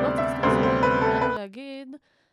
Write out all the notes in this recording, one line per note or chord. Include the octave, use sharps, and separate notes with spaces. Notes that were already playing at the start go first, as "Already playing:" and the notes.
Already playing: D2 C3 G3 B3 C5 D5
E5
D2 C3 G3 B3 C5
C5
B4
A4
B4